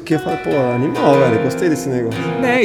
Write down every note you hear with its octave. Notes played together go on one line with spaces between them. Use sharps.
F#4
D5 E5
B2 D4
C4 D#4 F4 G4 A#4 B4
E3 F3 C5 D5
A#2 C#3 E3 F3